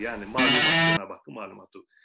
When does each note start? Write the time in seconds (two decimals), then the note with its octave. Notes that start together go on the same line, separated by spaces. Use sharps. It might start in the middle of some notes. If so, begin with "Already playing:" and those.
0.38 C3
0.46 C#3
0.54 D3
0.62 D#3
0.70 E3